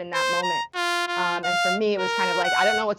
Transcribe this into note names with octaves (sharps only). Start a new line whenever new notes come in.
C5
A#5
F4
F4
F5
A#4
F#5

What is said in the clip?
in that moment. Um, and for me, it was kind of like, I don't know what